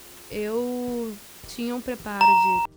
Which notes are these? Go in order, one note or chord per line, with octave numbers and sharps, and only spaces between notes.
A#5